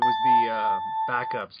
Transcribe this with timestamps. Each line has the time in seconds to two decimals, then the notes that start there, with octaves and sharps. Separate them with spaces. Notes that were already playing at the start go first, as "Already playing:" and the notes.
0.02 A5